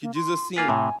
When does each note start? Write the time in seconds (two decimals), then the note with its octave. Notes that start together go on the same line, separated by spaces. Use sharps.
0.02 A#3
0.15 C6
0.56 A#3 F4 B4 G#5
0.68 A2 C3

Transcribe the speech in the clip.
que diz assim: